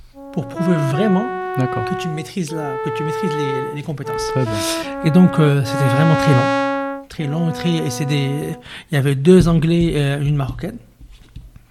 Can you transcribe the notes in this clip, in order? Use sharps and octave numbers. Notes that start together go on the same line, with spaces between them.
C#4
E4
F#4
A4
A4
E4
C#4
C#4
B3